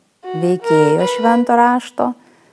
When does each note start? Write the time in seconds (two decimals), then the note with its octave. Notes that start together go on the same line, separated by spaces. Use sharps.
0.24 F#4
0.63 A#4
1.01 B4